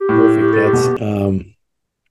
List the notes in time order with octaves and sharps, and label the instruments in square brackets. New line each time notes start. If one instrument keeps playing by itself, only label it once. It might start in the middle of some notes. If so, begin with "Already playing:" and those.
Already playing: [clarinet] G4
[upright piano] A2
[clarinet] G4
A4
G4
[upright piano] B2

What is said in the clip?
Perfect. That's um